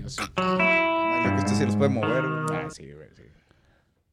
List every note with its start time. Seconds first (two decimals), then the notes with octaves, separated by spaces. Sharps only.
0.38 F#3
0.60 E4
1.25 G2
1.46 G#2
2.03 D#3